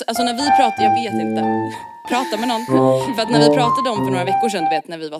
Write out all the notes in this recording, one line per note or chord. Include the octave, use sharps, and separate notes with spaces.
F5
A5
G5
A2 G5
A2
A5
A#5
A5
A5
C3 C6
A#5
A5
D3 A#5
C6
C3 A#5
G5
G5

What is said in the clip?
alltså när vi pratade, jag vet inte. Prata med någon. för att när vi pratade om för några veckor sedan, du vet när vi var